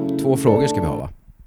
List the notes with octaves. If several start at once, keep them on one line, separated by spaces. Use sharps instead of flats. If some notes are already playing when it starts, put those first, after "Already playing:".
Already playing: C#3 F#3 A3 E4
A3 D4 A4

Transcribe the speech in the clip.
Två frågor ska vi ha va?